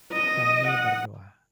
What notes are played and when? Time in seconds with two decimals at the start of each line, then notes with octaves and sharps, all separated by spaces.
0.13 D#5
0.68 F#5